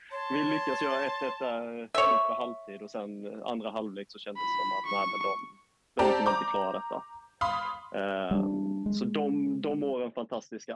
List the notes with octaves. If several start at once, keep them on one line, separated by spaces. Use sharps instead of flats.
C#5 A5 C6
C#5 E5
B5
C#6
C4 G4 D5 A5 A#5
A#5 D6 G6
F5 B5 C6 D#6
G3 C#4 D4
G#3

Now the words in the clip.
vi lyckas göra 1-1 där inför halvtid och sen eh, andra halvlek så kändes det som att nej, men de, de kommer inte klara detta. Eh, så de, de åren fantastiska.